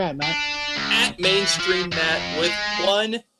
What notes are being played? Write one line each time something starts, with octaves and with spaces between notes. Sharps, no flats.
D4
C#2
E3
F3
F2
G#3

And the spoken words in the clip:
at, Matt? At mainstream Matt with one